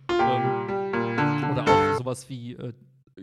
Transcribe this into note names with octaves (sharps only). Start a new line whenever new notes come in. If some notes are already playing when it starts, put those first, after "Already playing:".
F4
A#2 G4
G3
G3
A#2
D3
D3
G2 A4